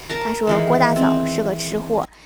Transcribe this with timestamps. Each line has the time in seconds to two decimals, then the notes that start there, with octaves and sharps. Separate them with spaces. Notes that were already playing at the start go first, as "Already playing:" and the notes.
0.10 A#4 A5 A#5
0.47 D#3 E3 G#3
0.96 C4